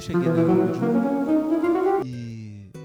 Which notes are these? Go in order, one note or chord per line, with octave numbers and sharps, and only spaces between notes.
F3
E3
E3
F#3
A#3
C#4
C#4
D#4
E4
F4
F#4
G4